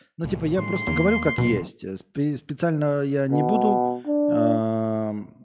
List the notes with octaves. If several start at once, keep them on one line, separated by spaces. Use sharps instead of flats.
C2 A2
A2 G3 C6
E2 A#3
D#1 B2 F#3
B2
D4